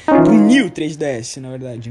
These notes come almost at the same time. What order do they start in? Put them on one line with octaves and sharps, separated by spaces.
D#4 C#4 F4 E3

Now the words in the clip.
Pra um New 3DS, na verdade.